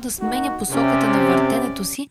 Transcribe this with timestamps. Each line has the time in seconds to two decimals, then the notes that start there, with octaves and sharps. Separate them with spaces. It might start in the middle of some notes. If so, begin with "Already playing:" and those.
0.21 A#3 D#4 F#4
0.71 C3 C#4 D5